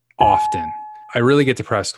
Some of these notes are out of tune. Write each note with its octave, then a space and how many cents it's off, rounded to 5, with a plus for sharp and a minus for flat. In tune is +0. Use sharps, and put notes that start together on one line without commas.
G#5 +40